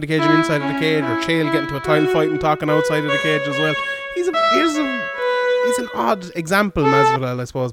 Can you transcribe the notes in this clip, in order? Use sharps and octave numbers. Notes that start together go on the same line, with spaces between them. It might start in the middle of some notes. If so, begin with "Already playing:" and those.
E4
C#4
E4
E4
F#4
B4
C#5
C#5
E5
C#5
B4
A4